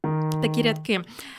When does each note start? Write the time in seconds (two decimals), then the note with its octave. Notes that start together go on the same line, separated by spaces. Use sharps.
0.04 D#3